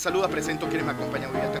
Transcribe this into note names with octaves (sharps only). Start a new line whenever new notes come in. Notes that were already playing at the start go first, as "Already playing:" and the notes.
D#2
D#3 A3
D#2
C#3 E3 A3
B2
A3 D#4
E1
D#2 C#3 G#3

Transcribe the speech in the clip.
saluda, presento quienes me acompañan hoy. Ya está